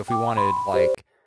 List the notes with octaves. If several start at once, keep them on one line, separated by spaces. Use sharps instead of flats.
G5 D6
B5 C6
B5
G4 C5 D5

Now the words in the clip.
if we wanted like